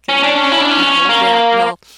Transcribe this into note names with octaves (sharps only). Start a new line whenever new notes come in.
C#4
D4
C#4
E4
D4
C#4
A#3